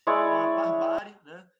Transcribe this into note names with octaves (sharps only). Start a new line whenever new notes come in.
G#3 E4 C#5 D5